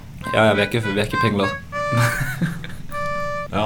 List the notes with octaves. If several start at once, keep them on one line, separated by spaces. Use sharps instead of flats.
C5
B4
B4
C5
C#5
D5
D5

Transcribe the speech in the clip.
Ja, ja, vi er ikke, vi er ikke pingler. Ja.